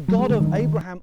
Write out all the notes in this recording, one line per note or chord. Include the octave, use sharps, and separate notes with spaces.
F#3
G#3
D3
D#3